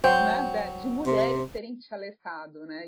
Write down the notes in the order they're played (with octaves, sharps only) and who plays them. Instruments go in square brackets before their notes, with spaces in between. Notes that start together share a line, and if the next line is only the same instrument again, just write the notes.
[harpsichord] F#3 [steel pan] C5 [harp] G5
[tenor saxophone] C3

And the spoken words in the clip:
né, de, mulheres terem te alertado, né?